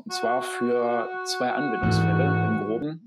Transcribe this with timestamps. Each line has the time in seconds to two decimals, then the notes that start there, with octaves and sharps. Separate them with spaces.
0.10 F#4
1.83 G#2 E3